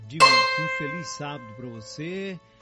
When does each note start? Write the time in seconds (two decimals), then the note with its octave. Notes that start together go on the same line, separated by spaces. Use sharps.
0.20 C5 C6